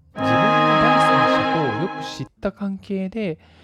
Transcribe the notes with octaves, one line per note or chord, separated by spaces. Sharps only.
D#3 C4 D#5 G#5